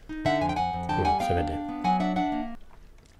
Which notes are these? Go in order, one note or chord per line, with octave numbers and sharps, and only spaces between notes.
D#4
D3 E5 F#5
F2 G#5
G5
F2 F#5 G#5
F2
D3 G5 A5
G3 F#5 G#5
B3 F5 G5
D4
D4
B3
F#3 F#5 G#5
D4 E5 F#5
D4 E5 F#5
A#3